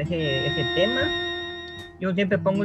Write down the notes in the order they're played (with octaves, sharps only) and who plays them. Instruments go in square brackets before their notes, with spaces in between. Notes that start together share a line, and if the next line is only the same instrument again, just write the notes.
[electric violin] F4 A#6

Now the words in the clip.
ese, ese tema, yo siempre pongo